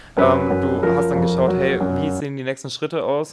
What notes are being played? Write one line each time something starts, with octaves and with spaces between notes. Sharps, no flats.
F#2 B4
F#2
F3 A#4
F2
F#3
F#2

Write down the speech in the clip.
ähm, du hast dann geschaut, hey, wie sehen die nächsten Schritte aus?